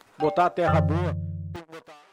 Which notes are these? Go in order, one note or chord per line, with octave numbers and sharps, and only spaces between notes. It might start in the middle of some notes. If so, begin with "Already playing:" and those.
D5 G5
F#2 D3 E3